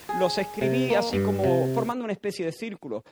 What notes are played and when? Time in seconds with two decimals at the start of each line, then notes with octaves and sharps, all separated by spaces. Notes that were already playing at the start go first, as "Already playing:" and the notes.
0.09 G#4
0.61 C3
0.90 A#3
1.13 G2
1.44 C3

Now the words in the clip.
Los escribí así como formando una especie de círculo.